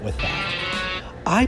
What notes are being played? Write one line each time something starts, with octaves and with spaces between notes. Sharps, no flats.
D3
G3
F3
F#3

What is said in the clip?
with that. I